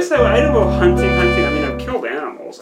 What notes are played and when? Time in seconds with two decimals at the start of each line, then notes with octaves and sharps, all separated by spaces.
0.16 C#2 B3 D5 D6 A6
0.98 B4 D5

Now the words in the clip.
guess I, I don't go hunting, hunting. I mean, I've killed animals.